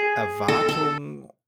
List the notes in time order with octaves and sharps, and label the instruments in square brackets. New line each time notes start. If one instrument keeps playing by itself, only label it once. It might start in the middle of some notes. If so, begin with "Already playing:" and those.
Already playing: [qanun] G#4
A4
A4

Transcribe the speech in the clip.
Erwartung